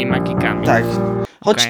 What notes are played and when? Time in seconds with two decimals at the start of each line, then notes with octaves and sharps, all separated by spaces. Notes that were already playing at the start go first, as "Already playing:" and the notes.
Already playing: A#2 G3
0.10 A#1
0.37 A#1
0.64 A#2
0.91 G3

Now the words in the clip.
i magikami. Tak, choć okay.